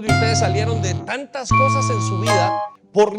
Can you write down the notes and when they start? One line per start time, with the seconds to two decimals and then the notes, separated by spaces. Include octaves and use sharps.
0.09 G2 C#3 C4 F5
1.51 A2 C#6 D7
2.26 D#5 G#5 C6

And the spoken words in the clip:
de ustedes salieron de tantas cosas en su vida por